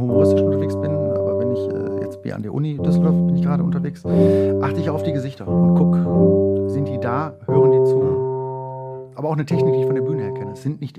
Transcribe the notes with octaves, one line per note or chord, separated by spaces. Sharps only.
G2
F2
F2
G2
F2
F2
G2
C3
C3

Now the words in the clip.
Humoristischen unterwegs bin, aber wenn ich äh, jetzt wie an der Uni Düsseldorf bin ich gerade unterwegs, achte ich auf die Gesichter und guck, sind die da, hören die zu? Mhm. Aber auch eine Technik, die ich von der Bühne her kenne. Es sind nicht